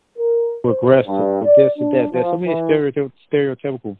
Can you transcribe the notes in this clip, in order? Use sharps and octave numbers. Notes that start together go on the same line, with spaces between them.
A#4
C5
G2
D5
D4
F3
E3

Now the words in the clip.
We're aggressive, we're this or that. There's so many stereotypical